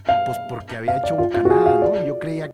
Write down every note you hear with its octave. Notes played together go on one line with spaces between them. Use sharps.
F5
F5
D5
F4
F4
F#4
G#4
F5
D5